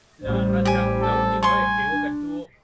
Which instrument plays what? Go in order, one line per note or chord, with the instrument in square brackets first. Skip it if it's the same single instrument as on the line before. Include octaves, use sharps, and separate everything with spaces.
[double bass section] A1 G3 [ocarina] C5
[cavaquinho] G4 G#5
[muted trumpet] A4
[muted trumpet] G#5 [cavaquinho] C6 C#6
[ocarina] D4